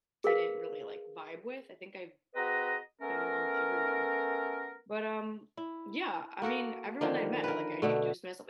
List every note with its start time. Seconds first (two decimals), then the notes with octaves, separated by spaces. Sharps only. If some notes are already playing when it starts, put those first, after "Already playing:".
0.24 G#4 A#4 B4 F5
2.35 C4 F#4 G#4 B4 D#5 A#5
3.01 A3 B3 C#4 A#4
5.57 E4
6.42 A#3 F#4 A4 A#4
7.01 D3 D#3 F3 A#3
7.44 A#4 B4
7.82 B2 D3 A3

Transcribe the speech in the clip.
didn't really like vibe with i think i got along with everyone but um, yeah, I mean, everyone that I met, like I introduced myself.